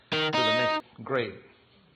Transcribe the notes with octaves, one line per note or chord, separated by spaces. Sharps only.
D#3
D#4